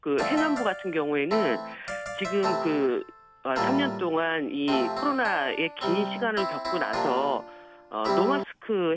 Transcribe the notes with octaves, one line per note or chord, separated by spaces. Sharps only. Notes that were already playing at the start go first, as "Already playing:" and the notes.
D3 F3 A3 C4 D5 F5
E5 G5
D5 F5
E3 A3 C4
D5 F5
D5 F5
C5 E5
C3 E3 A3 C4 A4 C5
A2 E3 G3 A#3 F4 A4
C3 F3 A3 C4
C4
D4
C3 G3 C4
C4 E4
C4 E4
C3 F3 A#3 D4 F4
C3 G3 C4 E4 G4